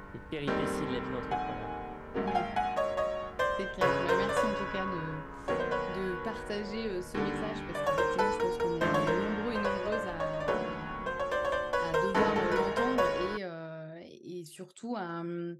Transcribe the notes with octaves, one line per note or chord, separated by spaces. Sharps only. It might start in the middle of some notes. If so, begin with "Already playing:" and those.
Already playing: G1 G2
F1 D#2 D#3 G3 C4
F#5 G#5
A#1 G#2 D#3 F#3 A#3
G#5
F5 G5
F#5 G#5
C#5 D#5
C#5 D#5
C5 D5
G1 F2 C#3 B4 C#5
A#4 C5
D5
B4 C#5
D#2 D#3 F#3 B3 C#5
C5
B4 C#5
D#2 D3 G3
D5
C#5
A#4 C5
A4 B4
A#4
A#4
A1 G#2 F3 A3 D4 C5
C#5
A#4 C5
C5
B4 C#5
D#5
C5 D5
C#5 D#5
D#5
D5
D#2 D3 F#3 A3 B4 C#5
C5
C#5
C5 D5
C#5
C5 D5
B4 C#5
A#4 C5
A1 G2 D#3 G#3 A4 B4
A4
B4
A#4
A#4 C5
B4 C#5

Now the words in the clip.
les péripéties de la vie d'entrepreneur. Oui, c'est clair. Bah, merci en tout cas de, partager euh, ce message parce qu'effectivement, je pense qu'on est nombreux et nombreuses à, devoir euh, l'entendre euh, et surtout à,